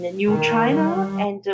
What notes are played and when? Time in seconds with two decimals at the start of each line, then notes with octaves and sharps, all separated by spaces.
0.26 D#3
0.73 G3